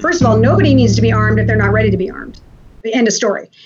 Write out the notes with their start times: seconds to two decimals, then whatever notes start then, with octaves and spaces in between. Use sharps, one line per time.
0.21 D2 A2 F#3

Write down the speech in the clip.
First of all, nobody needs to be armed if they're not ready to be armed. End of story.